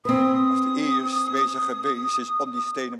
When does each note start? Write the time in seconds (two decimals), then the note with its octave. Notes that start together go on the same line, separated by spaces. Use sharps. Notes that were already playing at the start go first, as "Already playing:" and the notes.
0.05 C4 B4 D#6